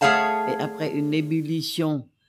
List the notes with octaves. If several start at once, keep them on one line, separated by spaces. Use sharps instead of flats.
A3 G#4 C#5 F5 F#5 A5